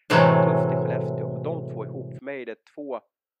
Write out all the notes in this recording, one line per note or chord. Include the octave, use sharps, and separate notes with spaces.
A2 C3 E3 F#3 G#3 A3